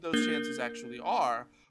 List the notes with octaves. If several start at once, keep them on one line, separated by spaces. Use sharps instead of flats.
A#3 D4 A#4 G6 G7